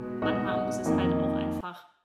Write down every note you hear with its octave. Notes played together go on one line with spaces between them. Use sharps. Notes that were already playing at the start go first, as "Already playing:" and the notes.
Already playing: B2 G#3 D#4 F#4
B2 G#3 D#4 F#4
F2 D#3 A#3 D#4